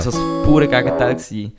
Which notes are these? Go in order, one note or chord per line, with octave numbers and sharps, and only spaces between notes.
E3 C#4 C#5
E2